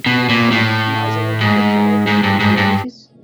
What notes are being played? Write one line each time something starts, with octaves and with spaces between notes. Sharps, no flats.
B2
A#2
A2
G#2
G#2
G2
G#2
G2